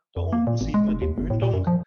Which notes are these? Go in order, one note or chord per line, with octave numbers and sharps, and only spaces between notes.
F2
A#3
A#2
G#1
G#3
F1
D#2
G1
A2
A#2
F#2
F3